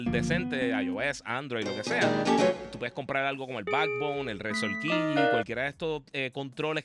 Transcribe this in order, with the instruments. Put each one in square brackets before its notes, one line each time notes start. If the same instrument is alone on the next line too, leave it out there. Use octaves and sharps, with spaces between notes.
[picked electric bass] F#1 D3 F3 A#3
B3
C4
[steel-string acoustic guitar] B2 C5
E2 F3
F#2 A#2 D#3 G3 G#3 D4
F3 A#3 B3 C#4 G4 A4
E3 F#3 A3 F4 B4 C#5
[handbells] G#4 D7
A3 B6
D#4 D#5 D6
A#4 D5 F5 F#6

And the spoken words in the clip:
decente, iOS, Android, lo que sea, tú puedes comprar algo como el Backbone, el Resol Key, cualquiera de estos eh, controles